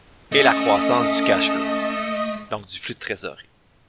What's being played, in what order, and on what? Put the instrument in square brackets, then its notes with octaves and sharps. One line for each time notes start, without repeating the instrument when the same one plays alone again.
[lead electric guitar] A3 [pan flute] C#4 [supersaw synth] D#5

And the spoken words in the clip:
et la croissance du cash flow, donc du flux de trésorerie.